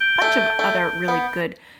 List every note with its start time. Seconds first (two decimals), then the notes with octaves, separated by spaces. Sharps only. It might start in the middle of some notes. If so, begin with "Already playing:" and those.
Already playing: G6 D7 G7
0.22 A3
0.59 A3
1.08 B3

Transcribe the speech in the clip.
bunch of other really good